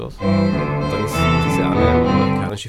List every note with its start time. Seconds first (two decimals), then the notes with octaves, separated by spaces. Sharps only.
0.19 G2 E3 C5
0.50 D2 D3
0.81 D2 D3 C5
1.11 E2 C3 E3 A4
1.42 F#2 D3
1.72 E2 B2 B3
2.03 G2 D3 C4